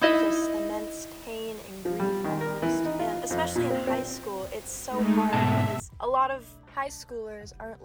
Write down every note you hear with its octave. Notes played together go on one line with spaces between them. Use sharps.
D#4 E4 D#5 E5
F3
G3
D#3
A#4
E3
D#4
F4
F2
A#2
C4
C4
G#3 A3 D#4
G#2 B2 E5 A5